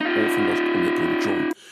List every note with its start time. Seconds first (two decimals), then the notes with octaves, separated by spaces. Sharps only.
0.01 D#4 F4